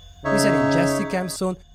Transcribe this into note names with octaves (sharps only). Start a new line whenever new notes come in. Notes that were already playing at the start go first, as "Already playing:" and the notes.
C#3 D#4 C#5 E5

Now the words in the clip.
miszerint Jesse Campson